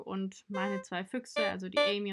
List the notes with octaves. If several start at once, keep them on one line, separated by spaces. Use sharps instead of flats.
C5
D5
D5